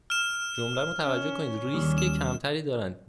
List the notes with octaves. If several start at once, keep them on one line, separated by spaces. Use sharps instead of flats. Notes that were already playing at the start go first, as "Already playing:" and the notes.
F6 E7
C#4
D#2 G3
E7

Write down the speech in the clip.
جمله رو توجه کنید. ریسک کمتری دارن.